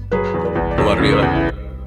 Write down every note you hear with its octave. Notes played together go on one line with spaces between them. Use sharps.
F#3 G#4 B4
E2
B4 D5
E2
D5
E2 A4 C#5
C#3
G#4 B4
E2
E4